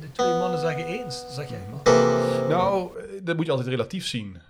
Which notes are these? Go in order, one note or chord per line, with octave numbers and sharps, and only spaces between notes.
B3
C3 E3 F3 A#3 A4 B4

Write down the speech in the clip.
De twee mannen zeggen eens, zeg jij mm -hmm. maar. Nou, dat moet je altijd relatief zien.